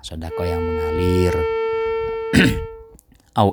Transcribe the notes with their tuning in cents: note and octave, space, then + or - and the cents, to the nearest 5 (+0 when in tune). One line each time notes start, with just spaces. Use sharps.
A4 +40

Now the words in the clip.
sodako yang mengalir. Au